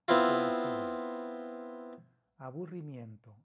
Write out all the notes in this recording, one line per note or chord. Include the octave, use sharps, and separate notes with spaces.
B3 C4 E4 F4